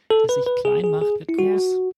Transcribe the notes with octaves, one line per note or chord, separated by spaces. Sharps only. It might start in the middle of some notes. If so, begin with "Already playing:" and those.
A4
B4
B4
G#4
G#4
G#4
E4
F#4